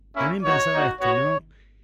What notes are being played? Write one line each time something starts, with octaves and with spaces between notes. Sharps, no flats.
A#3 C#4 E4
A#3 D#4 F#4 C#5
A#3 D#4 F#4
B3 F#4 C#5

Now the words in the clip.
también pensaba esto, ¿no?